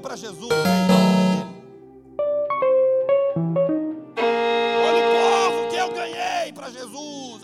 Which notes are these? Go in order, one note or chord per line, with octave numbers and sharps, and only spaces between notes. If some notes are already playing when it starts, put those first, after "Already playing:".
D#3 A#4
F#3 F5
A1 D#3 F#3 E4
D5
C#6
C5
C#5
E3
C#5
D#4
A#3 G#4